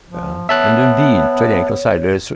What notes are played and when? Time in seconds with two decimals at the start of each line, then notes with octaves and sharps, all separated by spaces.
0.08 F3
0.49 B3 C#5 E5 A5 F#6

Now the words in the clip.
Ja. Men du begynte vel egentlig å seile